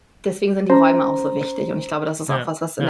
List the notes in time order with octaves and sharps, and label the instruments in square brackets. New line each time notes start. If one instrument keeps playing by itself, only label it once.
[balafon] C#4 [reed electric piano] C5 A#5